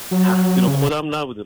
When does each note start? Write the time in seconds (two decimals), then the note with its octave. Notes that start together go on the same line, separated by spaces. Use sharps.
0.11 F#3
0.68 C#3